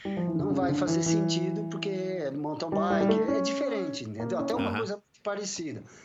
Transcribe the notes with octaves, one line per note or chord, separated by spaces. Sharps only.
G3
F3
E3
D3
C#3
C#3
D3
E3
E3
G3
G3
G3
A3
C#4
A#3
C#4
C#4
A#3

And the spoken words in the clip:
não vai fazer sentido porque mountain bike é, é diferente, entendeu? Até uma Aham. coisa muito parecida.